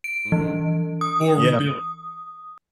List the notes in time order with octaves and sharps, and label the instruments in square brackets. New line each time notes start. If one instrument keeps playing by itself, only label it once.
[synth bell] D7
E3
D#6